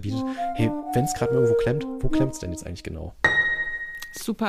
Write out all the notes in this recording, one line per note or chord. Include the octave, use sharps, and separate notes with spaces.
C4
F5
D4
F#5
A#4
C4
D#4
A#6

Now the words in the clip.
bietet. Hey, wenn's gerade mal irgendwo klemmt, wo klemmt's denn jetzt eigentlich genau? Super